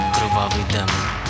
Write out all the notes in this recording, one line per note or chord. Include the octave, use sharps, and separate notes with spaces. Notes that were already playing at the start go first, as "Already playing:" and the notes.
Already playing: G#5